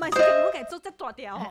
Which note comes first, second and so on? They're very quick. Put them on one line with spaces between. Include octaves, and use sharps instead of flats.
D#6 C5 D#5 E5